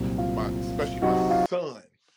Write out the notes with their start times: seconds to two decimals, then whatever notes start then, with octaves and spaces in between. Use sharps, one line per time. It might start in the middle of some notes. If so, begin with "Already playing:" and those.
Already playing: C2 A#2 F#3 C4
0.18 F4 F5
1.02 C3 F#3 C4 D#4 F#4 F#5
1.30 F4 F5